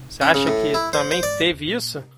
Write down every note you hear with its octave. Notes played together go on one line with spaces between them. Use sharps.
C#4
C#3
A2
E4
C5
C5
D5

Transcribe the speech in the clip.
Você acha que também teve isso?